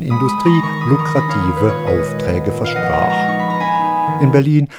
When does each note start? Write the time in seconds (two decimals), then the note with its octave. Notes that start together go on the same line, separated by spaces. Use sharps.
0.10 G#3 B5 D#6
0.28 B5 D#6
0.38 G#3
0.45 A#5 C#6
0.63 D#3 A#5 C#6
0.81 B5 D#6
0.90 D#3
0.99 A#5 C#6
1.16 C#4 B5 D#6
1.29 C#5 F5
1.43 A#3
1.57 B4
1.69 A#2 C#5
1.87 B4 D#5
1.95 G#3
2.23 B3
2.49 A#2
2.64 F5
2.74 F3 D#5 F#5
2.92 F#5 A#5
3.01 G#3
3.10 A#5 C#6
3.28 D#4 C#6
3.39 B5
3.50 B3 A#5
3.60 G#5 B5
3.81 D#4
4.07 D#3